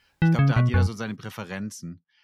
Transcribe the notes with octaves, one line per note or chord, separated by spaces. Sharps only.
E3
C#3
B2
F#2